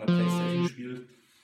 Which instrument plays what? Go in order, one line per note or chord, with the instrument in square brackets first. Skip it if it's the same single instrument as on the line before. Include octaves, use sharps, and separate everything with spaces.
[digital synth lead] F3